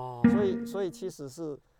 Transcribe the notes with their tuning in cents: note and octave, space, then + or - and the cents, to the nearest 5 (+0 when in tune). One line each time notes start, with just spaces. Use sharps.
A#3 +15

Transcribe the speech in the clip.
所以所以其实是